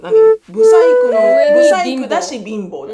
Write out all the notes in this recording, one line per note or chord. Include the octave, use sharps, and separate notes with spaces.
A4
A4
B4
E5
D5